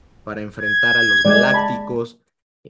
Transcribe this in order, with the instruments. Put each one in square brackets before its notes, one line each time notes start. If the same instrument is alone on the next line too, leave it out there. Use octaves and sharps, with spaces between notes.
[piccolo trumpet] G#6
[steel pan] G#3 D5
A5 B5